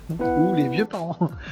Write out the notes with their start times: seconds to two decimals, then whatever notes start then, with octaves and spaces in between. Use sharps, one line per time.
0.19 B3 E4 B4 F#5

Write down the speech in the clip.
ou les vieux parents.